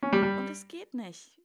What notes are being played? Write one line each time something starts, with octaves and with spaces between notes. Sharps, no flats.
C#4
G3
G3